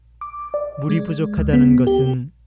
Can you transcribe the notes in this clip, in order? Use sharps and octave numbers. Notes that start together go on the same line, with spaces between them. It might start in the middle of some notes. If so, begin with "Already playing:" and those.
D6
D5
G#3
D2
B3
G4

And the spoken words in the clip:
물이 부족하다는 것은